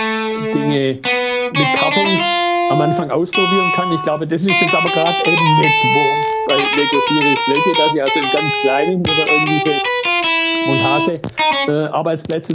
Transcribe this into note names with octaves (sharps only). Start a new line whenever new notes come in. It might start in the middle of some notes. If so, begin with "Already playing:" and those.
Already playing: A3
B3
C#4
C4
C#4
D4
E4
F4
F#4
F4
F#4
G4
G4
G#4
B4
A#4
A4
F#4
G4
G#4
A4
A#4
B4
A#4
A4
A#4
B4
A#4
A4
G4
G#4
G#4
F#4
G4
G4
B4
F4
E4
D#4
C#4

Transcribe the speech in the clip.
Dinge mit Kartons am Anfang ausprobieren kann. Ich glaube, das ist jetzt aber gerade eben nicht, worum es bei Lego Series Play geht, dass ich also im ganz Kleinen wieder irgendwelche Montage äh, Arbeitsplätze